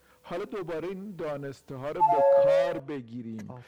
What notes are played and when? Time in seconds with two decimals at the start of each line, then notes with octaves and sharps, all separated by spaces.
2.00 A5
2.08 F5
2.16 C#5